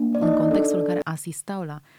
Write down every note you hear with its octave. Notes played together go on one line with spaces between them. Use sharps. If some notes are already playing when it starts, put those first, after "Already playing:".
Already playing: A#3 D4
D5
D#4 D#5
D4 A4 D5